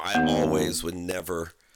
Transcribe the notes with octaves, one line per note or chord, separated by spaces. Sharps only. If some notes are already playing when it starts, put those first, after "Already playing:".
D#2 B3